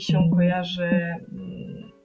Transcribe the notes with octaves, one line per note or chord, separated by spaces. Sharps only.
D#3
E3
F3
F#3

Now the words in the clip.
się kojarzy mm,